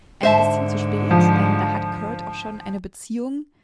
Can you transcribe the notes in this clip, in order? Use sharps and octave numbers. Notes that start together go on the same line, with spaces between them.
G#2 D3 C5 E5 A5
F3